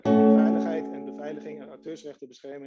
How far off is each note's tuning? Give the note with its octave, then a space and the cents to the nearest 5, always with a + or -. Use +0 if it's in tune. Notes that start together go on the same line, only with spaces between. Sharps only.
A3 -15 C#4 +10 F#4 +30